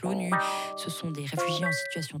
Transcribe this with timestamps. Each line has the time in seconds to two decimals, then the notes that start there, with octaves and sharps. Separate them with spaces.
0.05 B1
0.32 G3 D#4 D6
1.37 F4 C5 C#6
1.63 C#5 G6 B6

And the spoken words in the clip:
l'ONU. Ce sont des réfugiés en situation